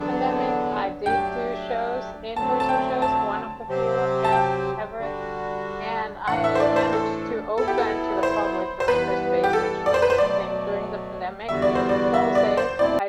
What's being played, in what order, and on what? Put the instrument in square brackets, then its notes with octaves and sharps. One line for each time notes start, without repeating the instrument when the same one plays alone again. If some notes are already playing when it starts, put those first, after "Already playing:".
Already playing: [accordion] E2 D3 F#3 B3 D4
[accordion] F#3 A3 D4 G4 [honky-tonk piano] G5
[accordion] D3 F#3 A3 C4 [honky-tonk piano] A5
[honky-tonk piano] A5
G5
A5
[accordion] C3 F#3 C4 G4 C5
[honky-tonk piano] A5
G5
[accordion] D3 G3 D4 F#4
[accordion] A2 E3 A3 D4 [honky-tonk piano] F#5
[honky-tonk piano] E5
C5
D5
C5
A4
[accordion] F#3 B3 E4 [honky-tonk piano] A4
[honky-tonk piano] G4
A4
C5
C5
[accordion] G2 E3 B3 [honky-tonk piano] B4
[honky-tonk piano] G4
A4
D5
C5
B4
C5
[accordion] B2 F#3 A3 [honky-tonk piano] D5
[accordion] E2 D3 G3 B3 F#4 [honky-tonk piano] E5
[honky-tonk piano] D5
C5
D5
E5
D5
C5
[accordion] B2 A3 C4 E4 [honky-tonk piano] D5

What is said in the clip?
pandemic. I did do shows, in-person shows, one of the few, I guess, ever. And I managed to open to the public the makerspace, which wasn't a thing during the pandemic. All safe. I